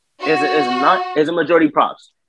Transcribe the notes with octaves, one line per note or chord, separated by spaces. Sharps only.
F#4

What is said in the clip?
Is it is not? Is a majority props?